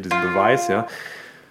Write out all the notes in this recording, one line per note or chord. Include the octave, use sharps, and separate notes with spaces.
F4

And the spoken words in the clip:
diesen Beweis, ja.